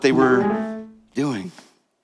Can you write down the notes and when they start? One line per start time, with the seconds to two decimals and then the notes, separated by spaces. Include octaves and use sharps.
0.12 D#3
0.22 G4
0.31 G3
0.40 G#3
0.50 A3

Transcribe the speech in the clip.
they were doing.